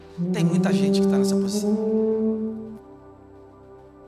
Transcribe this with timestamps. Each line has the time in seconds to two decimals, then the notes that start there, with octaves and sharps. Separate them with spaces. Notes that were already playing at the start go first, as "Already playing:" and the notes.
0.17 F3
0.27 F#3
0.36 E3
0.45 F3
0.55 F#3
0.65 G3
1.51 G#3
1.62 G#3
1.71 A3